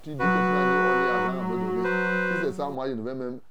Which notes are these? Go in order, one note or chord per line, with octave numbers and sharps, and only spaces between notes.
F#3 F#4 B4
B4 C5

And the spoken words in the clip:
Tu dis que tu n'as ni or ni argent à me donner. Si c'est ça, moi, je ne vais même.